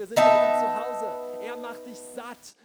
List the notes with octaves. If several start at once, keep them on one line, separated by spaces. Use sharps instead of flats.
B3 D#4 E5 A5